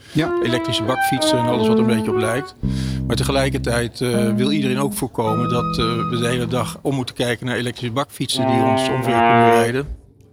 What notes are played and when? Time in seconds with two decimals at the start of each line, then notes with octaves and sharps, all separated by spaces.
0.18 F4
0.48 E4
0.87 G5
1.19 D#4
1.54 A3
2.08 F#4
2.63 C2
4.14 G#3
5.27 E3 G#3 D#6
8.34 C3
9.03 A#2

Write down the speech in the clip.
Ja. Elektrische bakfietsen en alles wat er een beetje op lijkt. Maar tegelijkertijd uh, wil iedereen ook voorkomen dat uh, we de hele dag om moeten kijken naar elektrische bakfietsen die ons omver kunnen rijden.